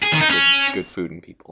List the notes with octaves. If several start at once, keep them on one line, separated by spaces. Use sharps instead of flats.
G#4
D#3
D#4
C#4